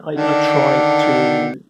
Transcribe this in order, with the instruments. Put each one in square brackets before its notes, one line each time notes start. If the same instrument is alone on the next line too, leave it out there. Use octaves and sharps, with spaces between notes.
[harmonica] D3 D#3 D4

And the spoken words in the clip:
I, I tried to